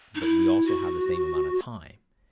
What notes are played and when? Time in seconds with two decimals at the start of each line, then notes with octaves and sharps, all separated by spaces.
0.15 D#4
0.21 E4
0.66 F#4